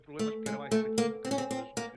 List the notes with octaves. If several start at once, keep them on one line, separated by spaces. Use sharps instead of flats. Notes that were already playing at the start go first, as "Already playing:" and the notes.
A3
G#3
A3
A#3
C4
C#4
C4
C4
A#3